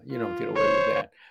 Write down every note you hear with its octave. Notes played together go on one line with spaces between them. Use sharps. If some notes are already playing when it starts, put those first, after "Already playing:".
F4
C5 C#5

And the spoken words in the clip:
you don't get away with that